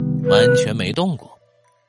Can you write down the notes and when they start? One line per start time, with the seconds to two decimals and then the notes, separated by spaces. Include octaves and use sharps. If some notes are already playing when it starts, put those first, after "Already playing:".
Already playing: C2 C3 D#3 G3 B3
0.24 B4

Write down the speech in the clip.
完全没动过，